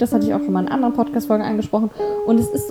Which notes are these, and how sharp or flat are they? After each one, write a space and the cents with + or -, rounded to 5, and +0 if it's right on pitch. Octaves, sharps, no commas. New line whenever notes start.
D4 -15
G#4 -5